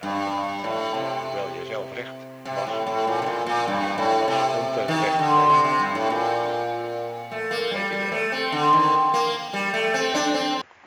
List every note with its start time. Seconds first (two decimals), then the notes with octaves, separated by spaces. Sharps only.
0.03 G2
0.64 A2
0.94 C3
2.45 C3
2.67 A2
2.87 A2
3.07 A#2
3.22 C3
3.26 A#2
3.46 A#2
3.67 G2
3.98 A2
4.28 C3
4.88 D#3
5.19 D3
5.49 C3
5.64 C3
5.80 G2
5.95 A2
6.10 A#2
7.31 A3
7.51 A#3
7.71 G3
7.92 G3
8.12 A3
8.32 C4
8.52 D3
8.73 D#3
9.14 A#3
9.53 G3
9.74 A3
9.94 C4
10.15 D4
10.34 C4